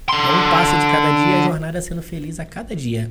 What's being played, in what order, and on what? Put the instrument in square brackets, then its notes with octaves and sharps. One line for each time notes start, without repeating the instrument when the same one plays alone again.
[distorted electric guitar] D3 C6